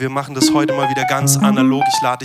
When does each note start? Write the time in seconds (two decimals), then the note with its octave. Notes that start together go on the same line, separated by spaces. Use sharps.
0.42 D#4
0.69 C5
0.83 G#5
1.02 F#5
1.21 C#3
1.42 G#3
1.58 C4
1.81 G5
1.94 A5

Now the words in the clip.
wir machen das heute mal wieder ganz analog. Ich lade